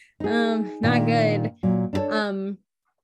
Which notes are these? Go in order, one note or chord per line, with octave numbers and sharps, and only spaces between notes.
D#4 G#4
A#2 D#3 D4
A#2 F#3
D4 E4 F#4 A4 C#5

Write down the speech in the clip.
um, not good. Um,